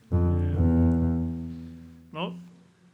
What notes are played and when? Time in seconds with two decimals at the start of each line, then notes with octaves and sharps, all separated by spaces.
0.12 F2
0.54 E2